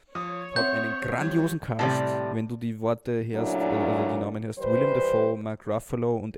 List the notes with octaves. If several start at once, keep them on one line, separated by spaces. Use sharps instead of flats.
F3 C#5 D#6
C4 C5 E5 F#5 C6 G6
F3 G3 G#6
A2 C3 G3
A#2 C#3 F#3 A3 D4 E4
E3 G3 B4 C5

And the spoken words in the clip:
hat einen grandiosen Cast. Wenn du die Worte hörst, äh, also die Namen hörst, Willem Dafoe, Mark Ruffalo und